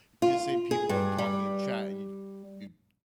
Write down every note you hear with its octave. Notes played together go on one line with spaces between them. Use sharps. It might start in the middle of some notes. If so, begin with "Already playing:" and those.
F4
G#4
G2
G3